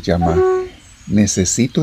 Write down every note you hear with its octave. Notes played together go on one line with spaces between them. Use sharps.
F#5
G4
F#4